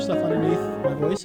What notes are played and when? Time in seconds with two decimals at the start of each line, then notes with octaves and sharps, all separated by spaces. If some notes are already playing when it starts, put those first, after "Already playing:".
Already playing: A1 G#2 F#3 C#4
0.12 F#3 D#4
0.30 A4
0.37 A1
0.43 F#4
0.49 G#4
0.61 G#2
0.84 C#2 C5
1.02 G#4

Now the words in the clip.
stuff underneath my voice